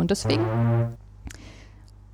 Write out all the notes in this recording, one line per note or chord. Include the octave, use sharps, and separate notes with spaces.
A2
A#2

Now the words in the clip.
Und deswegen,